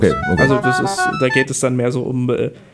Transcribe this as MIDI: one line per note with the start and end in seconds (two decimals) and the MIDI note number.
0.10 0.20 76
0.22 0.33 78
0.37 0.46 81
0.49 0.59 56
0.63 0.80 66
0.84 0.94 55
0.97 1.10 66
1.12 1.25 88
1.30 1.42 81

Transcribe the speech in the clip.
Okay, okay. Also das ist, da geht es dann mehr so um, äh,